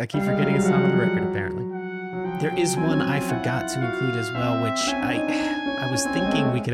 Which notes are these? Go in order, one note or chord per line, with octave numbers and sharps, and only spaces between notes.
G3 F5
G#3
F#3
G3
F#3
F3 F#5
F#3
F#3
F#5
F#3
F3 G5
F#3
C4 G#5
C#4
F4
E4 F#5
E4
F4
F#4 F5
C4 E5
C4
C#4 G#5
D4
D#4
D4
D4
C#4
C#4 G#5
C4
C#4
C4
G#3
A3
G#3